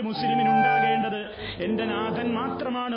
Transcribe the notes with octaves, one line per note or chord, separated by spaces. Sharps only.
D3 G5
F2 A#2